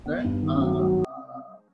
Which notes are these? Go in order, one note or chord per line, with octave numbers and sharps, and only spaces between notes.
B3
G2
D#3
F#3
F#3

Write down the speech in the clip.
né? A,